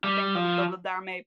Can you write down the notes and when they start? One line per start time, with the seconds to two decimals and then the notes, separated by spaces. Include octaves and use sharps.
0.04 G3
0.35 F3